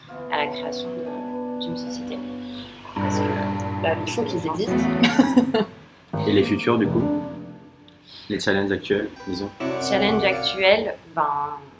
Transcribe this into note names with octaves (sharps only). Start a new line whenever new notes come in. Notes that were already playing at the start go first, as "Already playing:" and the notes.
E3 B3 F4
C#4 C#5 F#5 G5
B2 D4 G#5
B4
G2 F5
F#4 C#5
G2 A#2
E2 C#3 F#3 A3 B3
G#1
A#3
G#3
F1
D4
B4 G5
F#2 C3 D4 E4 F#4 C#5 F#5 D6
C#5 D5 F5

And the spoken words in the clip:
à la création d'une société. Parce que bah, il faut qu'ils existent. Et les futurs du coup? Les challenges actuels, disons? Challenge actuel, ben,